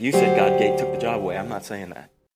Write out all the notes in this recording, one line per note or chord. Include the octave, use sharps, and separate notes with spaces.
D2 F#3 G4 C5